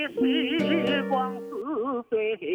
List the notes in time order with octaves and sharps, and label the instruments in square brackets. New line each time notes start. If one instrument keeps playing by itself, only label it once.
[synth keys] C4 A#4
[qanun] B2 D4 [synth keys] G3
[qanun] C#4 A#4 D5